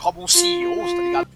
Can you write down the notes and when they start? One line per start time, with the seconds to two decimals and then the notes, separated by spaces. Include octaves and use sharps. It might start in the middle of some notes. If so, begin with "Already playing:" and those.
0.34 F4
0.78 F4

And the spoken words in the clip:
rouba uns CEOs, tá ligado?